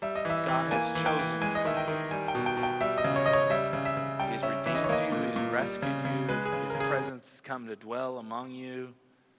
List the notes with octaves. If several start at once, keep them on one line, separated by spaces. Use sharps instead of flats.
G3 E5
D#5
E3 E5
E3
A#3 G#5
E3
G5
E3
G#3 G#5
D#5
D#3 E5
G5
D#3
G3 G#5
G5
B2
G5
B2
G5
G3 E5
D#5
C#3
C#5
C#3 D#5
C#5
G3 E5
C#3
E5
C#3
G3 G5
C#4 E5
E3 E5
D#5
C#5
A#3 D#5
A#2
A#2
G3
C#3
C#3
G#3 B4
G#4
C#3
C#3 A#4
G#4